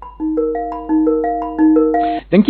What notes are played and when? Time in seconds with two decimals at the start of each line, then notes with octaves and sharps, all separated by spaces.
0.02 B5
0.20 D#4
0.37 A#4
0.55 F5
0.72 B5
0.89 D#4
1.07 A#4
1.24 F5
1.42 B5
1.59 D#4
1.76 A#4
1.94 F5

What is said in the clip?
Dink